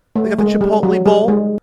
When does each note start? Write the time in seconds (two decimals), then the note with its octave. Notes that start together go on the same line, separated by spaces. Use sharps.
0.16 A3
0.39 G#3
0.61 G3
0.83 F#3
1.06 G3
1.28 G#3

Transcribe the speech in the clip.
They got the chipotle bowl.